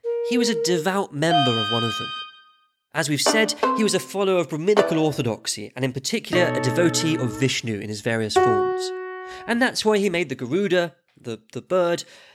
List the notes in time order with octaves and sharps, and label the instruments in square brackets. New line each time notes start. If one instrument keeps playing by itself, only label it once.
[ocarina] A#4
[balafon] F5 [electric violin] D#6 G6
[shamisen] D4 D#4 D5
C4 B4 C5
E3 B4 D5
[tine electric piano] B2 B3 [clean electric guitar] D#4 C#5 [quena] A4
[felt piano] F#4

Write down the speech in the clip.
he was a devout member of one of them. As we've said, he was a follower of Brahminical orthodoxy, and in particular a devotee of Vishnu in his various forms. And that's why he made the Garuda, the, the bird,